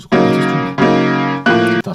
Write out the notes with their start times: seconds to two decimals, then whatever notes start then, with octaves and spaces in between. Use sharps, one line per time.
0.12 C#3 F#3 A#3 D#4
0.78 C#3 F#3 A#3 D#4
1.46 A2 F3 A#3 F#6